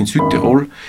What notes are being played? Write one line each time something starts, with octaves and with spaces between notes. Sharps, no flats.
G#1 F#2 D#3 B5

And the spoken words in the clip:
in Südtirol,